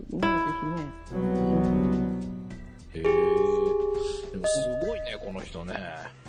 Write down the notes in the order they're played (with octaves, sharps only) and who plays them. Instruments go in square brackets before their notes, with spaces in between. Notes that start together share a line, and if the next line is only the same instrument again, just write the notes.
[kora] E4
[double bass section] C2 B2 F#3 B3
[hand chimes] G4 G#4
D#5